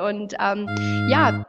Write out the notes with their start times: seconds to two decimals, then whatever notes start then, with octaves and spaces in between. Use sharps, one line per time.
0.67 G#2 F5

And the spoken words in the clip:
Und ähm, ja,